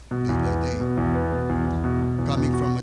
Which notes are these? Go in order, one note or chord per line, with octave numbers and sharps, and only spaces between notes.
B2
E2
B3
B3
B2
E2
B3
B2
E2
E2
B2
B2
E2
B2
F#4